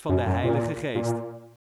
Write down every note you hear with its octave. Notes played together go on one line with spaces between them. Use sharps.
F#2
F#2
A#2
A#2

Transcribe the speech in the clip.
van de Heilige Geest.